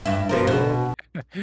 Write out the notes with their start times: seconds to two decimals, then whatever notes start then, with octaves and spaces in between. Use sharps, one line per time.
0.06 G2 E4
0.29 G2 F3 A#4
0.47 B2